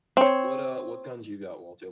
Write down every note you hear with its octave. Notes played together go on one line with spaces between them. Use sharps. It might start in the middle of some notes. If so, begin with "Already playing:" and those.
C4 C#5